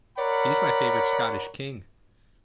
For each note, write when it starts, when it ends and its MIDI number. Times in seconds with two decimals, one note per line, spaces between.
0.17 1.49 70
0.17 1.49 73
0.17 1.49 74
0.17 1.49 78
0.17 1.49 83